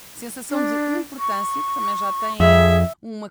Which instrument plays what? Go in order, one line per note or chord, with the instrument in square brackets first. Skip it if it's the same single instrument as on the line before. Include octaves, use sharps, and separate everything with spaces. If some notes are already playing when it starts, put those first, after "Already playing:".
[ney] D4
C#6
[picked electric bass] F2 [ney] G#4 [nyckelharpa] E5